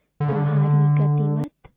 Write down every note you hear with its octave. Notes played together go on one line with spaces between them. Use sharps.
D3
C#3
D3